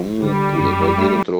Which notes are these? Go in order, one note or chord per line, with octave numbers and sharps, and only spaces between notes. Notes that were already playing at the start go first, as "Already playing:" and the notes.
D3 G3
F#2
A3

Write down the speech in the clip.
músculo, cualquier otro